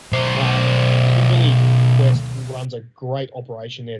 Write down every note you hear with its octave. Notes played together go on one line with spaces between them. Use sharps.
B1 C5